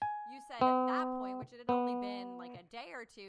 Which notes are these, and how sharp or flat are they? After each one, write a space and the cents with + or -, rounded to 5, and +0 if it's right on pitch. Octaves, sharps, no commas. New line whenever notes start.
G#5 +10
C4 -45
B3 -10